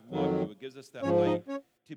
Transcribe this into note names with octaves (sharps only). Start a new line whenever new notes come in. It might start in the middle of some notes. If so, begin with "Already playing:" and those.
F2 D#3 F#3
G#2 F3 C#4 C#5
D#4 D#5
C#4 C#5